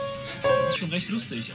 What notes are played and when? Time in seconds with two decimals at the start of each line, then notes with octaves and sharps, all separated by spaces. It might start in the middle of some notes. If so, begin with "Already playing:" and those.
Already playing: C#5
0.44 C#5
0.49 C5